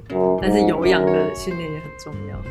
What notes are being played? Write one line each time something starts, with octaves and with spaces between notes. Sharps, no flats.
F#2
G#2
F#2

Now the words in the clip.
嗯但是有氧的训练也很重要。